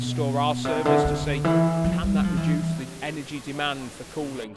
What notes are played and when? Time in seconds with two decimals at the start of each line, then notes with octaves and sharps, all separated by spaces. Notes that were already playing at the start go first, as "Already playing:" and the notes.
Already playing: B2
0.65 C3
0.85 D3
1.05 D3
1.44 E3
1.84 F3
2.04 G3
2.24 F3
2.37 E3